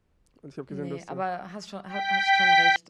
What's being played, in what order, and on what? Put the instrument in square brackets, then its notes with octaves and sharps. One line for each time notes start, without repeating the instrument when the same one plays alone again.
[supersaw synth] G5 B6